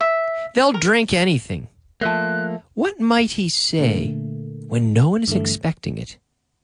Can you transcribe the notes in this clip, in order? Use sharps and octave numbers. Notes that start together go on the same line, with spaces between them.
E5
A#4
F3 A3 A#3 E5 A5 F#6
A#2 D3 A3 A#3
G2 D3 E3 A3